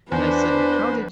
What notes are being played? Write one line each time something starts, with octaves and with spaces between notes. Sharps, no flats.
E2 D4 B4 C5